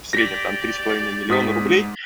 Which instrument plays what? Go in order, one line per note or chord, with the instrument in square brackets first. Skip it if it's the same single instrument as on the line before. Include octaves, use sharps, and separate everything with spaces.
[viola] G4 D5 [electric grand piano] A#6 B6
[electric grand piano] G#2 D#6 B6